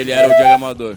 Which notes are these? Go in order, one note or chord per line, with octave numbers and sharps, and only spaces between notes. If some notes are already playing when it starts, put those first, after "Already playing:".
E5
E5
G5